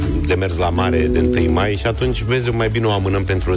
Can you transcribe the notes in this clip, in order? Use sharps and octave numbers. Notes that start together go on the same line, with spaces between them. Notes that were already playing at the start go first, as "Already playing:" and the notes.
Already playing: D3
B2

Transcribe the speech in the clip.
de mers la mare de 1 mai și atunci, vezi, mai bine o amânăm pentru